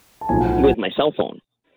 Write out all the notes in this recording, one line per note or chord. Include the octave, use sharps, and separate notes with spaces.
A5
B1 A2 F3 G#5
F#5